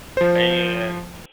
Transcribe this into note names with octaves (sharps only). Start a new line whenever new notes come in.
F3 C5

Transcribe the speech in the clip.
And